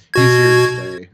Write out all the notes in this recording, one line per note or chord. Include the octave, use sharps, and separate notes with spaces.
B2 F#4 G#6